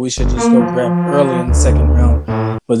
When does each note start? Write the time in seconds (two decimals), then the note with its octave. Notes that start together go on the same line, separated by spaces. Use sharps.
0.17 G1
0.37 A#3
0.59 F3
1.48 D2
2.28 A2